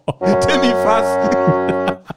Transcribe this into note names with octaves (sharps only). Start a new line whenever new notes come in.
F#2 F#3 C#4